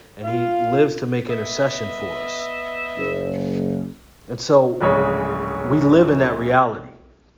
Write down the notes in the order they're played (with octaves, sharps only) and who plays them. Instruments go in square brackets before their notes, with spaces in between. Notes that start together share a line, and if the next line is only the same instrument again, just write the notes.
[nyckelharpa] F4 [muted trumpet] F5
[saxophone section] B3 D#5 E5
[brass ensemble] F#1
[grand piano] D1 A#1 C#3 G#3 C#5